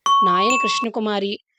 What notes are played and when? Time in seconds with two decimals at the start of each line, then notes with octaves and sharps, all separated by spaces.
0.06 C#6
0.50 E7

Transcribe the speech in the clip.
Nayani Krishnakumari